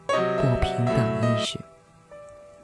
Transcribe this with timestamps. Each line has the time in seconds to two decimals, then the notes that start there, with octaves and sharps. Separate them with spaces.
0.09 C#5
0.13 C3 F#3 D#5
0.38 E5
0.62 F#5
0.86 A2 F#3 E5
1.23 D#5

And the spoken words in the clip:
不平等意识。